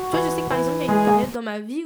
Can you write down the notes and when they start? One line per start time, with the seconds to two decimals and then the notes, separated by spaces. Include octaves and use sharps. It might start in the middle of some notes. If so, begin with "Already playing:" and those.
Already playing: F#4
0.13 E3
0.51 E3
0.88 G#3 G#4